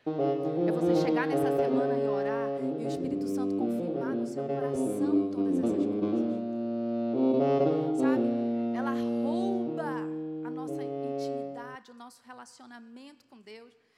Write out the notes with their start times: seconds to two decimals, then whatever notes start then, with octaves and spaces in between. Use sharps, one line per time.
0.06 D#3
0.19 C#3
0.44 D#3
0.57 F3
0.70 D#3
0.82 F3
0.95 D#3
1.08 D#3
1.33 C#3
1.58 C#3
1.69 C3
1.79 C#3
2.59 C3
2.72 D#3
2.85 C#3
2.97 F2
3.10 G2
3.60 A#2
3.80 F3
3.88 D#3
3.95 C#3
4.03 C3
4.11 A#2
4.36 C#3
4.48 C#3
4.61 C#3
4.74 C3
4.86 G#2
4.99 G2
5.12 G2
5.37 G2
5.50 F2
5.63 A#2
5.69 G#2
5.77 G2
5.85 G#2
6.02 G#2
6.13 A#2
7.14 C3
7.33 C3
7.40 C#3
7.60 C#3
7.65 D#3
7.98 C3
8.15 A#2
9.67 D#3
10.68 C#3